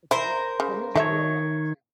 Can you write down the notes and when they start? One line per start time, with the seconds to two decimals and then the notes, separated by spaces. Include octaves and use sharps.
0.11 E4 A#4 C5
0.60 C#3
0.96 D#3 A3 C#5 E5